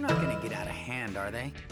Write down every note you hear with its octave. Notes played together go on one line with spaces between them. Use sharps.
D3 E3 E4 D#5 F6 E7